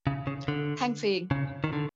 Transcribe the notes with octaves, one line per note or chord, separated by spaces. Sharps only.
C#3
C#3
D3
C#3
D#3
D3